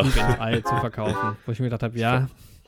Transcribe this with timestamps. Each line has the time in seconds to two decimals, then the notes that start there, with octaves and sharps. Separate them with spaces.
0.17 C#4 F#4 A#4 D#5
0.65 C#4 F4 G#4 C5
1.13 D4 G4 B4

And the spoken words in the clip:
Ins All zu verkaufen. Wo ich mir gedacht habe, ja,